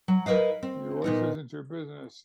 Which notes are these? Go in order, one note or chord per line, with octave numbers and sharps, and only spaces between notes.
F#3
E4 A#4 B4 D#5 F5
C4
A#2 B3 D#4